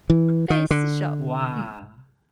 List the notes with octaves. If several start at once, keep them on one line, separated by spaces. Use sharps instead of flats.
E3
D#3
D3